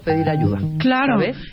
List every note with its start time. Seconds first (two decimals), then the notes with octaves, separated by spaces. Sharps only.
0.09 G2 G5
0.27 D#3 G5
0.44 G2
0.63 D#3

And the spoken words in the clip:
pedir ayuda. Claro, ¿sabes?